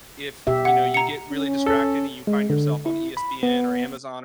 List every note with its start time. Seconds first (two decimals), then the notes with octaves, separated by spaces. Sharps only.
0.47 B2 G4 E5
0.65 F#5
0.94 A#5 C#7
1.31 C#4
1.66 A4
2.27 G#3
2.50 D3
2.86 E4
3.17 B5
3.43 B3